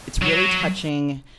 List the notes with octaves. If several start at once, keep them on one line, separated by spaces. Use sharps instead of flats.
F#3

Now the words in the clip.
It's really touching.